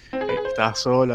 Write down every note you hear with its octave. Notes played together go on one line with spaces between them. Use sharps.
C4
G#4
B4
G#4
C5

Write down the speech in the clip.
eh, estabas solo,